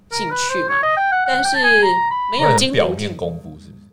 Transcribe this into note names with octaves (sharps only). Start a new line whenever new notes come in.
A#4
B4
C5
C#5
D#5
G5
F#5
F#5
G5
A5
G#5
A#5
B5
A#5